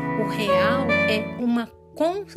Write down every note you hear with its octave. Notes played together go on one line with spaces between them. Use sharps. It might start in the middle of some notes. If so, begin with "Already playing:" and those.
Already playing: C#3 E3 B3
F#2 E3 A3 C#5
D5